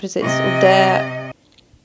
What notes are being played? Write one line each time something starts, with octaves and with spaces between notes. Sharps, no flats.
C3 D#5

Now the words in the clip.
precis. Och det